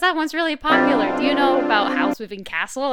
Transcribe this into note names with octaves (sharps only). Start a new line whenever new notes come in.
B1 G3 C4 D4 F4